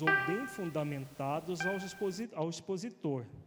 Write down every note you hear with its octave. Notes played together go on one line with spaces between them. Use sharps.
G4
G5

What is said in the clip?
ou bem fundamentados ao expositor,